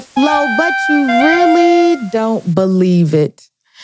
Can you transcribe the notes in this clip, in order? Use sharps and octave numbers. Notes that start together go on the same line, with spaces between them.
G#5
G5
F5
G5
F5